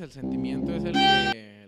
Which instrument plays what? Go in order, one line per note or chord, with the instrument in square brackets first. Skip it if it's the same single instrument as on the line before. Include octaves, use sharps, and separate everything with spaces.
[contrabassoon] C2
C#2
[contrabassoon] C#2 [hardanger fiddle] G4 G5